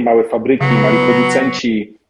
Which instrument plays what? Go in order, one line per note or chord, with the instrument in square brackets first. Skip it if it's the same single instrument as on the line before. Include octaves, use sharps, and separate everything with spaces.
[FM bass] C#3 [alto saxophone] F#3 [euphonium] B3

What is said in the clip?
małe fabryki, mali producenci,